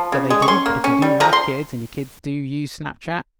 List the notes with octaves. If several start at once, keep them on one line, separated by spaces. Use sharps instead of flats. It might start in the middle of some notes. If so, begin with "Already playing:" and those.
Already playing: F3
C#3
G#3
C#6
C#4 C6
A#3
C#4
G3
F3 A#5
C6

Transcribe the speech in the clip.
that they didn't. But if you do have kids and your kids do use Snapchat,